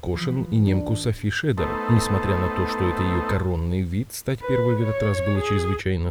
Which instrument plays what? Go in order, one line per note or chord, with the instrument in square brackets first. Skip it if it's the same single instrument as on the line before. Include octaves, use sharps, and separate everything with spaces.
[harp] E3 F3 B4
[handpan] D4
[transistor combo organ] A3 B3 D#4 A4 C5
[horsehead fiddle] B4
C#5
G#4